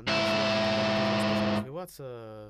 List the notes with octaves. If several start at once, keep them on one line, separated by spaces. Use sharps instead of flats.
G#2 E4